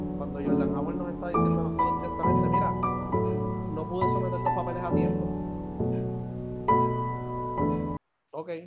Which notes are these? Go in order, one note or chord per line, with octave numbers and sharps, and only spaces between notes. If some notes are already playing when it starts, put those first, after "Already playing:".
Already playing: E2 D3 F#3
F#2 D3 F#3 A3
E2 E3 A3 D6
B5
E2 B2 F#3 A3 B5
B5
D6
A2 F#3 A3 B5
B2 A3 B5
A5
E2 D3 F#3 A3
B2 F#3 A3
B2 A3 B5
E2 D3 A3 B5